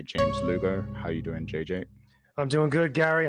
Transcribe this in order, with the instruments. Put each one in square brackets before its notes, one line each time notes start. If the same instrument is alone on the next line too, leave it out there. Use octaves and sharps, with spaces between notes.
[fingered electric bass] C2 G#2 [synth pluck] C#5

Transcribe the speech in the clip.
James Lugo. How you doing, JJ? I'm doing good, Gary.